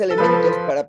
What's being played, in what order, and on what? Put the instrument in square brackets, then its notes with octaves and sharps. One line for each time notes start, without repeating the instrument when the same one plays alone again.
[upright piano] A4
[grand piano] F3 [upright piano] B4